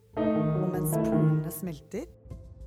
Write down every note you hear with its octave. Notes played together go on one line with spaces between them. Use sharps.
A3 D#4
D#3
F#3
D#3
A3 E4
D#3